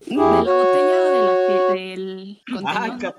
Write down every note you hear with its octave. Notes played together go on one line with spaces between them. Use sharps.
F2 E4 G4 G#4
F#4 C#5